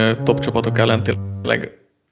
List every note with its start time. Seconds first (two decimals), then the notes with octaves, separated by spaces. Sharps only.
0.15 C#3
0.52 A#2
0.90 G2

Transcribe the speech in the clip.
top csapatok ellen tényleg